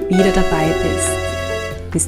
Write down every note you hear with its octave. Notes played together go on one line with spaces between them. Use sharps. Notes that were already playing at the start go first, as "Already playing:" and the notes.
Already playing: E4
F#5
F#4 C#5 E5
G4
F#4
E4
F#4
A4